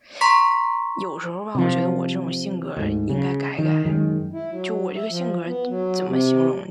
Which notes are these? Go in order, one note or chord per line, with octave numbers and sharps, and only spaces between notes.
A#5 C6 C#6 B6
C3 F3
D2 G#2
C#3
D#3
F#2 D#3 E3 G#3
E4
F#3
E5
F3
B3
F#3
C3